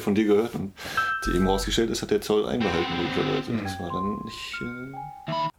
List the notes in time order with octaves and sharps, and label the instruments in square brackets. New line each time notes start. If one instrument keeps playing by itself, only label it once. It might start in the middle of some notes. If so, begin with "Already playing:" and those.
[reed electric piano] E6 G6
[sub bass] F#1
[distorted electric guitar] B3 C4
[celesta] G5 G#6
C6
F6 C#7
G5 G#5
[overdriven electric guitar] D#2 B5 [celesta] E5